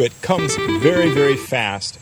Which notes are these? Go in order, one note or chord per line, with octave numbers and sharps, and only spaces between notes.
G4
A4
G4
E4
G4
E4
G4
A4
G4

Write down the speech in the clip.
It comes very, very fast.